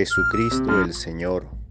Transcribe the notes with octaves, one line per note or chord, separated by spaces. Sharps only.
F6
E6
C3
F#2 F6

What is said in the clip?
Jesucristo el Señor,